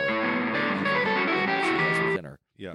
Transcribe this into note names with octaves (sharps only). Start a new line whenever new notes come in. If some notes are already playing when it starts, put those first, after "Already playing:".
Already playing: C#5
A2
B3
A2
D3 D5
G2
G2 C#5
B4
G2
A4
C#4 F#4
E4
G2 F#4
C#4 G4
E4 F#4
E3 G4
A2